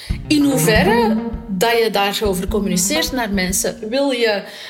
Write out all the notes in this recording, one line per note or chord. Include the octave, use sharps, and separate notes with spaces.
C#3
C3
C#3
D#3
F3
F#3
A#3
A3
A#3
B3
A#3
A3
G#3
G3
B3
B3
A#3
A#3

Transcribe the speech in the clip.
in hoeverre dat je daarover communiceert naar mensen. Wil je